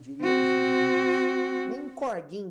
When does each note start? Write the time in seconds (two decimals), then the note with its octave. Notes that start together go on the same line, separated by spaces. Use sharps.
0.21 C4 F#4